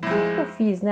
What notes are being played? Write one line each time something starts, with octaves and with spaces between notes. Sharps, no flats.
F2 A2 G#3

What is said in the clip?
Assim, o que, que eu fiz, né?